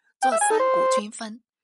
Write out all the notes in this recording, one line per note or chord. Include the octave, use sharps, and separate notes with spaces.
G5
E5
G#5
A4
C5